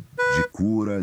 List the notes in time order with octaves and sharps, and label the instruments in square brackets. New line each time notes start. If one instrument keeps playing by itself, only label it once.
[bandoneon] B4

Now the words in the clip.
de cura,